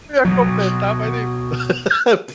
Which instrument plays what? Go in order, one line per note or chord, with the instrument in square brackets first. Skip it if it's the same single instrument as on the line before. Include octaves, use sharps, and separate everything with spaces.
[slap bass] B2 F#3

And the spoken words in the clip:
Eu ia completar, mas nem. Por